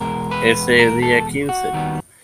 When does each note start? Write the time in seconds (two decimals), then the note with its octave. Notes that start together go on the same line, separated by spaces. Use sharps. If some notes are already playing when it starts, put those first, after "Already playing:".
Already playing: E2 B2 G#3 A#4
0.31 B4
0.79 A#4
1.02 A4
1.49 F#4
1.73 D#2 D#3 G3 B3